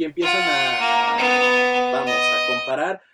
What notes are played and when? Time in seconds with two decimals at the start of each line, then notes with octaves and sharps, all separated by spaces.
0.22 F4 F#5
0.80 A#3
1.17 B3
2.07 D#5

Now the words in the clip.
y empiezan a, a, vamos, a comparar,